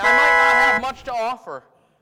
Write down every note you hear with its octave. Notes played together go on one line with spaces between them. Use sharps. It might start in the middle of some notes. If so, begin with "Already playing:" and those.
B4 E5 G#5 B5 C6